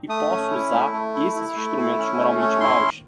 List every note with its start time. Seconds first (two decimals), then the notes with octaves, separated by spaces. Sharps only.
0.08 A3 D#6
0.30 C#4
0.51 E4
0.73 A3
0.93 A3
1.15 E4
1.36 E4
1.56 A3
1.77 E4
1.98 C#4
2.18 A3
2.40 C#4
2.60 E4 C6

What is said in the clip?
e posso usar esses instrumentos moralmente maus.